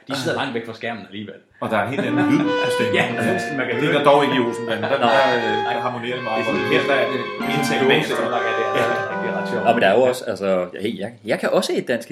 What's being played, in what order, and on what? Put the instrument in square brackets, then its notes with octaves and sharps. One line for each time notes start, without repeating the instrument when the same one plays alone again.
[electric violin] D4
B4
[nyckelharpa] A#3 F4
C4 A4
D4 B5
A#4
G#5 A#5
G4 G#5
[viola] C5 C#6
[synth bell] G#3 F#4 G#4
[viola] D3 G5 [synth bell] A#3 F5 C7
[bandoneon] F#4 A#4 C5 D5 D#5
G4 C5 D5 D#6
F3 G3 B4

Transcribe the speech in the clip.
De sidder langt væk fra skærmen alligevel. Og der er en helt anden lyd på stemmen. Ja, fuldstændig, man kan det er der det. dog ikke i Olsenbanden. Der, der, der, nej. der harmonerer det Det er meget sådan- godt. Her der er det det er indtalt bagefter. eller- ja, det er, det er, det er ret sjovt. Nå, men der er jo også, altså, hey, jeg, jeg kan også se et dansk